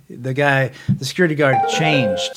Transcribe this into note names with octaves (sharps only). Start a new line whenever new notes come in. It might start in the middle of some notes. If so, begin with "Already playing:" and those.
G5
A#4
B4
F5
C5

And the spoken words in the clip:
The guy, the security guard, changed